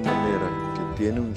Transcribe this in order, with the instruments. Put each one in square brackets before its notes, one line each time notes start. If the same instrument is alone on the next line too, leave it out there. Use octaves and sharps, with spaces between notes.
[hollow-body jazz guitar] D#3 G3 G#3 B3 E4 A4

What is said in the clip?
manera que tiene un